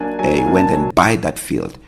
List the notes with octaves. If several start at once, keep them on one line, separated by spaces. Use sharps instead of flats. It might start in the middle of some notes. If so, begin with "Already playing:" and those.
Already playing: F#3 A#3 D4 G#5
F#3 G#5
G#5
A#3 D4
A5
F#3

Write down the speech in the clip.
uh, he went and buy that field.